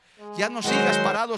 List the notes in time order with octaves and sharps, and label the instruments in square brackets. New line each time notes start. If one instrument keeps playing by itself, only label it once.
[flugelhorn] G#3
[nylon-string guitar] D#3 F#3 [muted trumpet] G#3 [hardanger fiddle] A#4 C5 [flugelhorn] F#5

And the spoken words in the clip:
Ya no sigas parado